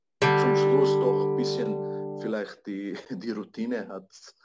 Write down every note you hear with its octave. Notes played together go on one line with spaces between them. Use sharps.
D3 G3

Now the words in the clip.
zum Schluss doch ein bisschen, vielleicht die, die Routine hat